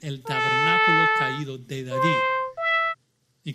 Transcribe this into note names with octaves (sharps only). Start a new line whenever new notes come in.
A4
C5
E5